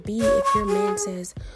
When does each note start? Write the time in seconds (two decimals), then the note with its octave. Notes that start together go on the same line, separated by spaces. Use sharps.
0.21 C#5
0.44 C#6
0.68 G#4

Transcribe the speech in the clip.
be if your man says,